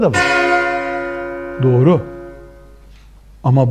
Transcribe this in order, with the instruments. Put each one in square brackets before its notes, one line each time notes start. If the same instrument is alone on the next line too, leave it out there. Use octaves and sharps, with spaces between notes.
[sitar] C#3 F4 B4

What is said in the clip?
da var. Doğru. Ama